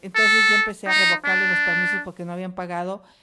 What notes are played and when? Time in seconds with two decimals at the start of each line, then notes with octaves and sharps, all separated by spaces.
0.15 A4
0.88 D#4
1.25 D4